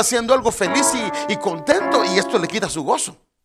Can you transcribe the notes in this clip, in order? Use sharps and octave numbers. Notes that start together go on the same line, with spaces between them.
C#4 E4 A#4
D4
C#4 E4 F4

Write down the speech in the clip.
haciendo algo feliz y, contento y esto le quita su gozo.